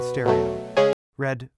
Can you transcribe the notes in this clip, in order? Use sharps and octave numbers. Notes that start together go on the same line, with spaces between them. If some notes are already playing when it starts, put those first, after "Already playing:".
Already playing: B2 F#4 B4
B2 F#3 A3
C#3 G#3 C#4 G#4